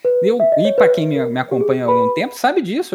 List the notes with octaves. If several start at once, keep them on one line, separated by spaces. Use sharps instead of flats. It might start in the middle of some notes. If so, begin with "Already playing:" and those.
B4
E5
D#5
C#5
B4
A#4
G4
G#4
B4 B5